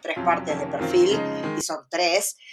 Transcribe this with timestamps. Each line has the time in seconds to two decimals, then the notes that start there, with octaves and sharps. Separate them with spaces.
0.16 F2 C3 F#3 C#4 F4
0.49 F2 C3 D#3 A#3 C#4
0.79 F#2 D#3 F#3 C4 F4
1.11 C#3 F3 G#3 D#4
1.43 D#3 G#3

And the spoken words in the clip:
tres partes de perfil y son tres.